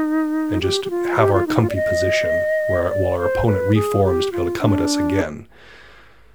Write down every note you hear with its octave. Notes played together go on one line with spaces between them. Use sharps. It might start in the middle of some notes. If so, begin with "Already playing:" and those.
Already playing: D#4
G4
G4
F4
G4
F4
D#4
F4
D5
D#5
D5
C5
B4
G#4
G4
F4
D4